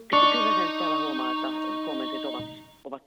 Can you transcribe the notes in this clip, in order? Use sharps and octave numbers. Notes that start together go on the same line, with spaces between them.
D4 D#4 C#6